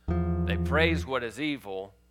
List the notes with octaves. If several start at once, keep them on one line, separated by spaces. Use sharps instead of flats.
E2 F3